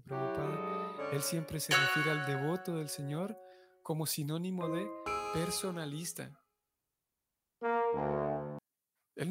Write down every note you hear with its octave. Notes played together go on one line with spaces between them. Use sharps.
F#3 E4 G4
G2 F#3 G#3 A4 D#5
D3 C#4
F#4 C#5 F#5 E6
E4 C5 D#5 C6
G#4 E6 D7
A#3
D2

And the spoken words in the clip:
Prabhupada, él siempre se refiere al devoto del Señor como sinónimo de personalista. Él